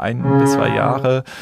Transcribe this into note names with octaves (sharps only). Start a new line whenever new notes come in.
C#3